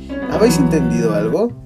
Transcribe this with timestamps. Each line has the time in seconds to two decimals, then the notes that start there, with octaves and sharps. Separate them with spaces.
0.09 C#4
0.22 B3
0.34 F#3
0.47 E3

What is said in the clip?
¿Habéis entendido algo?